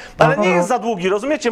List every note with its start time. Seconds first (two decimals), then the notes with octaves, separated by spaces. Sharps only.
0.21 D#3
0.37 G#3
0.44 F#3
0.52 F3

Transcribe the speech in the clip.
ale nie jest za długi, rozumiecie?